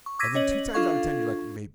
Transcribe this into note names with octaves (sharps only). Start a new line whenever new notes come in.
C#6
D6 E6 G#6 A#6 B6 D#7
C#4 C#5 D#5 F#7
D4 F4 A4 F5 C#6 G#6